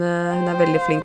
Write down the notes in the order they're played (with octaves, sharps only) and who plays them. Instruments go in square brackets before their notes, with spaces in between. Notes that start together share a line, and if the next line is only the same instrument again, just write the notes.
[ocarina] F5
[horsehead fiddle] C5 [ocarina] G5
[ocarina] G5
F5